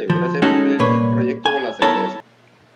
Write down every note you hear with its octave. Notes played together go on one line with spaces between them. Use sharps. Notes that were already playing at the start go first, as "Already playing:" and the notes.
F3
G#3 C#4 D#4 F#4 G#4 A4
C2 A#2 A#3 B4 C#5
G#5
B3 E4 A4 A#4 C#5 A5